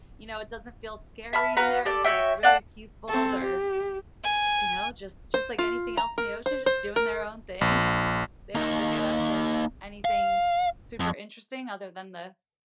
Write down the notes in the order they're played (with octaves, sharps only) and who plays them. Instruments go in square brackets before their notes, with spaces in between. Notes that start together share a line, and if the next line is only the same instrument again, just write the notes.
[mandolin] E5 A5 B5 F6
F#4 B4 F5 A#5
G4 A4 D5
F#4 C#5 E5 G5
D5 F5 F#5 A5
[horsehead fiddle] C4 A4
G4
[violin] G#5
[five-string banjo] C5
F4
A#5
A#4
C5
C5
A#4
[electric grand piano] A#1
[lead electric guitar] A#3 D#4
F5
F2